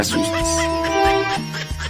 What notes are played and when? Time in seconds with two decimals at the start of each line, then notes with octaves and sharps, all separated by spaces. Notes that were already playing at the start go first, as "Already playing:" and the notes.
0.11 E4
0.89 G4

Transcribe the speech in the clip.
asustes.